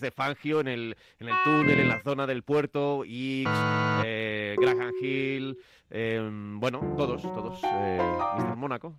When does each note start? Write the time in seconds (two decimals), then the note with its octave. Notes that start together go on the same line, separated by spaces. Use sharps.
1.31 F#4
1.63 E1 C5
3.45 A2 D#3 B4 F#5 C#6 F6
4.58 F#4
6.81 D#1 D3 F3
7.24 F#3
7.63 F#4 F5 G5 A5
7.98 D#4 F4 C5 F5 B5
8.19 D5 F5 G5 A#5 D6 D#6
8.38 A#2 F#3 F4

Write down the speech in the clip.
de Fangio en el, en el túnel, en la zona del puerto, X, eh, Graham Hill, em, bueno, todos, todos, eh, Mr. Mónaco,